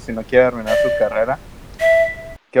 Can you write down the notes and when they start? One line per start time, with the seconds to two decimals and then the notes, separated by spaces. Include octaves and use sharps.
0.68 D5
1.80 E5